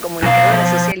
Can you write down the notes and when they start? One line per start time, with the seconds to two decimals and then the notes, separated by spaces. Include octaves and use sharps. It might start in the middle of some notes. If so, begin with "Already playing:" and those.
0.22 F#2 B2 F5
0.52 F3